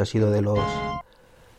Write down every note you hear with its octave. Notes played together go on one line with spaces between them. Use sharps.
G2
F1 D2 C#3 G#3 F5 C6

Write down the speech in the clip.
Ha sido de los